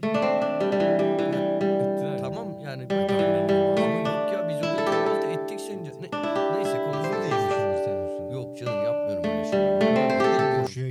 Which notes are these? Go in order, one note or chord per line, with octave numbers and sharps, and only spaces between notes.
A3
D4
C4
D4
G3
G3
E3
G3
E3
G3
G3
G3
G3
E3
G3
A3
D4
E4
A4
G4
A4
A4
D4
E4
G4
E4
G4
C5
A4
G4
D4
D4
A3
G3
A3
C4
C5
G4 A4
A4